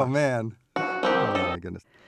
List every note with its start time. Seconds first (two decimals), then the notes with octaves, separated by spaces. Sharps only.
0.76 F#4
1.03 D#3 C4 G4
1.35 A4 D#5